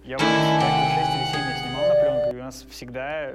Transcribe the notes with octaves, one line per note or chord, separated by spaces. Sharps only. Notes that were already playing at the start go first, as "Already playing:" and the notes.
D#3 A3 C#4 E4 A4 D5 G#5
C3 F#5 G5
G#4
D5